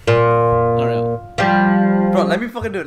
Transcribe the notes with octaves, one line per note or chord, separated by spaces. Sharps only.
A#2
F3 G3